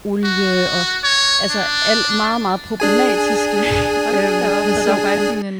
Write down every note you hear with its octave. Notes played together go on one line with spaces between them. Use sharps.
F#4
C#5
D4
D4 G#4 G#5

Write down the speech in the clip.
olie og altså al, meget, meget problematiske Hold øhm, op, personer. så der er faktisk en,